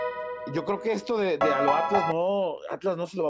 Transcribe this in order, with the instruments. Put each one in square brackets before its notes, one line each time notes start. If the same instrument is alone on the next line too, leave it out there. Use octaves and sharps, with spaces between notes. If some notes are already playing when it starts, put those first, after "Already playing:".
Already playing: [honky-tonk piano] B4 D#5
C#5 E5
G#5 B5
E5 G#5